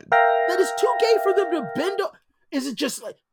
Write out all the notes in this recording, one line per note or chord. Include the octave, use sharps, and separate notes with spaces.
A#4 E5 F5 G5 F6 A#6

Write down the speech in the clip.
that it's too gay for them to bend? O- is it just like?